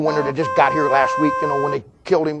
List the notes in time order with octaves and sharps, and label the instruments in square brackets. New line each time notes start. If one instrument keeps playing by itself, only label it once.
[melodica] A3 D4 C5
C5